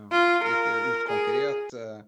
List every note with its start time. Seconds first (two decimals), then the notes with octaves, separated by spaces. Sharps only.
0.12 F4
0.44 A#4
1.08 G#4